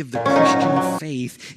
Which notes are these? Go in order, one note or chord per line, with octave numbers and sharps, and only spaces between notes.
A#2
A#2 C#4
D#4
F#3
F#3
F#3